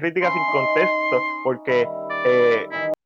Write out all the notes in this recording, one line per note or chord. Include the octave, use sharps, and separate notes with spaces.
C#4 E4 C6
D#4
D#3 G3 E4
D5
D#3 E3 D#4 E4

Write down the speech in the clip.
crítica sin contexto porque eh,